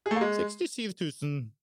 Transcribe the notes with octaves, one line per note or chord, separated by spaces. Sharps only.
G#4
A3
A#3
G#3